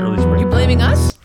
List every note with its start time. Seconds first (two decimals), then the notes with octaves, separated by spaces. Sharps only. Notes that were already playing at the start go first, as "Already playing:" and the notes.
Already playing: F#3
0.18 E2 B3
0.52 E2 B2
0.87 B2